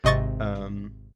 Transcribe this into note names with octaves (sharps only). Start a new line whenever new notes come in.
G#1 C3 D#5 C#6 A6